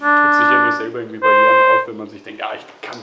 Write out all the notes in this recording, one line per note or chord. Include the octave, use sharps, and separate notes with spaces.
D4
C5